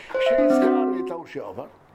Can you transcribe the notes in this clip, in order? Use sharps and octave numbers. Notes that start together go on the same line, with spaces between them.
C5
E5
D4
C4
F#4